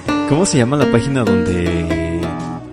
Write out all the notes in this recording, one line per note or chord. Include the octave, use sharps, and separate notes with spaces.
D4
A#3
A#3
E3
E4
E2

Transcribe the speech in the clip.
¿Cómo se llama la página donde